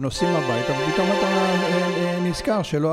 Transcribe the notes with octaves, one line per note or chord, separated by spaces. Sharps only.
F4 G4 C5 D5 A5